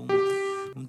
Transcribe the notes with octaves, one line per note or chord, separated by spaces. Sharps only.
G4